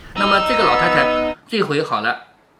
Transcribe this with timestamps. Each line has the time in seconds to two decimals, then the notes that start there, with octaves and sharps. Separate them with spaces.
0.17 D#4 E6
0.58 B3